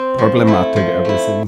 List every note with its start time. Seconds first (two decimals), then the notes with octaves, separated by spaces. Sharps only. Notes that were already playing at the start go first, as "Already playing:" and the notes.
Already playing: C4
0.18 F3
0.47 A3 E4
0.76 F3
1.05 A3 E4